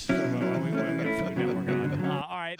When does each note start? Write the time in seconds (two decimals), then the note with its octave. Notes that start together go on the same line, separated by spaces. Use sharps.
0.09 F#3 C#4 E4
0.24 B2
0.41 F#3 C#4 E4
0.56 E3
0.73 A3 C#4 E4
0.89 E3
1.04 A3 C#4 E4
1.20 F#2
1.36 C#3 F#3 B3 F#4
1.52 F#2
1.68 C#3 F#3 B3 F#4
1.84 D3
1.99 F#3 C#4